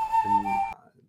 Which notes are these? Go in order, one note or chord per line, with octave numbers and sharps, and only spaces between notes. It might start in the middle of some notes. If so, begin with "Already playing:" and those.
Already playing: A5
G5